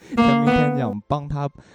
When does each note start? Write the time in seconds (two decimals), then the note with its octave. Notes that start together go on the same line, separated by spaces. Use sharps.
0.18 A#3
0.47 B3